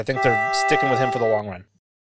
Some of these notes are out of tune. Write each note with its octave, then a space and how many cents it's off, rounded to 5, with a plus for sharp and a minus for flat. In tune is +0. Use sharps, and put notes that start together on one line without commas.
G4 +0 E5 -5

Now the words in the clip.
I think they're sticking with him for the long run.